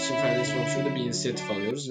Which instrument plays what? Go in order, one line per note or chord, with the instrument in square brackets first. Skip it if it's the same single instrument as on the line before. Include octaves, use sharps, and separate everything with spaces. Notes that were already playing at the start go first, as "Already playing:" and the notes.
Already playing: [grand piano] E3 C#4 [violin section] E4
[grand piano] D3
D3
F#3
F#3
[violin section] D4 [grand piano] F#4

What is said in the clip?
için Fridays for Future'da bir inisiyatif alıyoruz